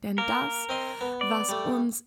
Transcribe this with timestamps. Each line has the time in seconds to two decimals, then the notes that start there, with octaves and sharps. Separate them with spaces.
0.18 A#3 A#4
0.69 C4 D#5 C6
1.01 B3
1.21 D5
1.49 G3 A3